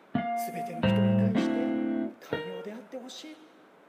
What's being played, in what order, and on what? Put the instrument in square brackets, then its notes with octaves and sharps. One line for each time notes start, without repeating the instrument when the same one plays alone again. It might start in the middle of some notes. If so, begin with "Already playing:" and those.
[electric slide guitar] A#3 F5
A2 G3 A3 C5 A#5
A3 A#3 C4 D4 E4 F#4
A#4